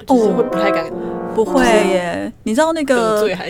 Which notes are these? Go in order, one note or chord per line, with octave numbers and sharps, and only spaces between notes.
C#3 B3 C4 D#4
E4 F#4 C5
C#2 A#2 F3 F#3
F#3 D4 F4